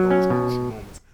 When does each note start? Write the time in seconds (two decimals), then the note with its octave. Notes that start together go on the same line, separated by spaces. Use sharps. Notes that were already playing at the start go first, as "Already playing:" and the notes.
Already playing: F#3
0.11 C#4
0.30 B2